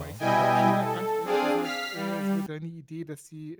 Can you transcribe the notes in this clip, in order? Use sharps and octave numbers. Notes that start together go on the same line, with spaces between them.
B2 G3 E4 D#5 G5 G#5
A4
C4 D4 G#4 D5 F5 D#6
F5 F6 B6
G3